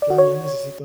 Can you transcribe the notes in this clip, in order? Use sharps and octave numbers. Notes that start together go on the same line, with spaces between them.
D5
F#4
C#5